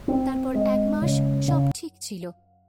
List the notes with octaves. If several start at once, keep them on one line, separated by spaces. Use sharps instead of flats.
C4
G#3
C#3
C#3